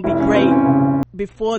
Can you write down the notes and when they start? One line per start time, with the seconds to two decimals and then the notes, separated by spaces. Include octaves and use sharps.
0.04 F1 E4
0.20 C#4
0.35 E3 C4
0.51 C#4
0.66 C#3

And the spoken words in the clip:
to be great before